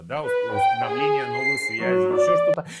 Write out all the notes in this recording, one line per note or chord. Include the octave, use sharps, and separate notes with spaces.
B4
G5
G#4
C7
F#3
D5